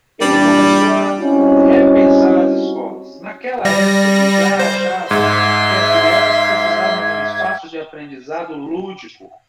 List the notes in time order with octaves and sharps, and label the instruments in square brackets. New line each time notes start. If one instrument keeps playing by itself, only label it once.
[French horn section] A#2 E3 D4 [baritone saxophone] G3
[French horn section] G3 C4 C#4 D#4 E4 F#4
[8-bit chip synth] G3 A#6
C5
[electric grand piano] G#2 [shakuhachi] E5 [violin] C6 B6 [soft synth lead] G#6